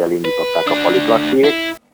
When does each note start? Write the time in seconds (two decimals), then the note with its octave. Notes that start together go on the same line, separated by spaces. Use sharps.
0.25 B4
0.67 D2 D4
1.44 E4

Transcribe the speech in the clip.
elindították a paliklaciék,